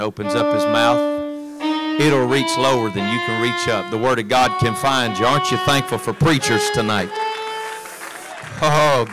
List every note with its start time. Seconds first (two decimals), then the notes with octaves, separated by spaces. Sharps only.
0.23 D4
1.60 D#4
2.28 E4
2.98 F4
4.36 F#4
5.04 F#4
6.41 G#4
7.11 A4